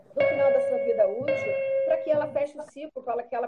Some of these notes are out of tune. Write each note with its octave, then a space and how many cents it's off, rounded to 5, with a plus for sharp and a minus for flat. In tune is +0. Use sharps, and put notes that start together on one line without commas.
C#5 -10
C#5 -45